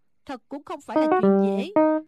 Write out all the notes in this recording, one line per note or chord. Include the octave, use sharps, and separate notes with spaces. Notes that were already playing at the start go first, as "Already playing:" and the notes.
D#4
F#4
G3
D#4